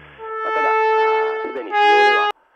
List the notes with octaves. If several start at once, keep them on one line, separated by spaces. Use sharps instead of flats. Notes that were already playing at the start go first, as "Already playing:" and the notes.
A4
G#4